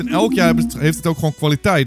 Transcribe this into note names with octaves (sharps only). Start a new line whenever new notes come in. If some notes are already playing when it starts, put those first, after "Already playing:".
B3
D#4
E4
C4
A#3